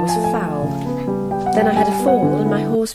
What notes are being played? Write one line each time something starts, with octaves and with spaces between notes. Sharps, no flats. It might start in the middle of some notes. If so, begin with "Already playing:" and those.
Already playing: F3 A5
G#5
A3
G#5
A3
C#3
B3
G3
G3 G5
F#5
G3
G5
G3 G#5
G#5
B3
F#5
D3
E4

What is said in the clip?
was foul. Then I had a fall and my horse